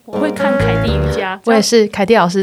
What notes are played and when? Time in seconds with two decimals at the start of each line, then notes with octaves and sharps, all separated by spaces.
0.13 G#2 G3 A#3
0.40 F#3 G#3 C#4
0.60 A1 A2 A#4 B4 F#5
0.75 F5
0.87 D2 G2 A#3 G#4